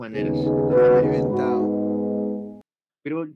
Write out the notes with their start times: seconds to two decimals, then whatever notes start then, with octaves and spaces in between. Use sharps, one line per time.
0.13 D#2 C#3 G#3 B3 D#4 G#4
0.43 D#4 G#4
0.72 F#4 B4
1.01 D#4 G#4
1.30 G#2 G#3 B3 F#4 B4
1.59 D#4 G#4